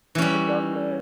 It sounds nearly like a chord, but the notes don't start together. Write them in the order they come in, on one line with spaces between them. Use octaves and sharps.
E3 C#4 G3